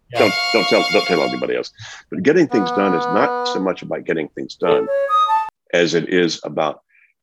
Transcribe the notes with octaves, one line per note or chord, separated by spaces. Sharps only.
F5 C#6
B3
A4
C#5
D#6
A5